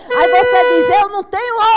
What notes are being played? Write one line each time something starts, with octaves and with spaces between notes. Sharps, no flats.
B4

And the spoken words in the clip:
Aí você diz: eu não tenho